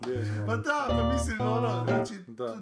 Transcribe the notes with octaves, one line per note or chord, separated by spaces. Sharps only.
G#2
D#2 A#2 D5
A#2 B3
D#2 A2